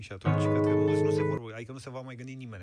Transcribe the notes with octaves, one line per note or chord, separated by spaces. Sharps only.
G#2 D#3 G#3 B3 C#5
B4
A4
A4
B4